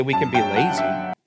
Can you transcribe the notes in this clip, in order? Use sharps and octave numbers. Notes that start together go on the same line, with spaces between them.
F#2 A5
G5
F#3
F#5
G1
E5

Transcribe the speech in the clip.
we can be lazy,